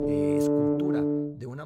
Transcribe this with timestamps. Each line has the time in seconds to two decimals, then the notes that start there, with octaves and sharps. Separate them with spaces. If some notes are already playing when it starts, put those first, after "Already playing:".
Already playing: D3
0.75 D3